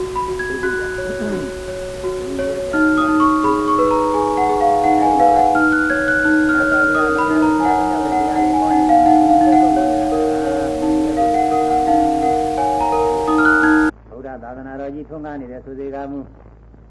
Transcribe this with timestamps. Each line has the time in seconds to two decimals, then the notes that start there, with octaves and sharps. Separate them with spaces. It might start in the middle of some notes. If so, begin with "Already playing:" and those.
Already playing: F#4
0.16 B5
0.28 F#4
0.39 G#6
0.63 F#4 F#6
0.98 C#5
1.33 F#4
1.68 C#5
2.04 F#4
2.39 C#5
2.73 D#4 F6
2.98 D#6
3.08 D#4
3.20 C#6
3.44 G#4 B5
3.68 C#6
3.78 B4
3.91 A#5
4.14 G#4 G#5
4.37 F#5
4.49 G#4
4.61 F5
4.84 D#4 F#5
5.02 G#5
5.19 B4 F5
5.37 F#5
5.55 D#4 F6
5.72 F#6
5.90 C#5 G#6
6.08 F#6
6.24 D#4 F#6
6.49 F6
6.60 C#5
6.72 F6
6.95 A#4 D#6
7.18 B5
7.30 D#4
7.42 A#5
7.60 G#5
7.65 C#5 F#5
8.01 C#5
8.12 F#5
8.36 D#4 F#5
8.53 G#5
8.71 D#4 F#5
8.89 F5
9.06 D#4 F#5
9.29 F5
9.41 D#4
9.52 F#5
9.76 C#5
10.12 A#4
10.47 C#5
10.82 D#4
11.17 A#4 F5
11.34 F#5
11.52 A#4 F#5
11.70 F#5
11.87 D#4 F5
12.22 A#4 F#5
12.57 C#5 G#5
12.81 A#5
12.92 A#4
13.28 D#4 D#6
13.38 F6
13.45 F#6
13.63 D#4 G#6